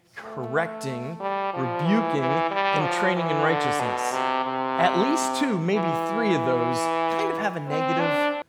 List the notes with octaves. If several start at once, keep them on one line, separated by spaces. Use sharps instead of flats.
A3
G3
F3
E3
E3
G3
F3
E3
D3
B2
C3
C3
E3
C4
D4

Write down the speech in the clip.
correcting, rebuking, and training in righteousness. At least two, maybe three of those kind of have a negative